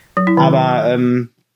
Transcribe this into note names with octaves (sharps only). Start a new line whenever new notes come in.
F#3
E4
D#3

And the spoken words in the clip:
Aber ähm,